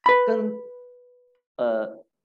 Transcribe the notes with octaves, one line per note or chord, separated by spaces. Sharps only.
B4 B5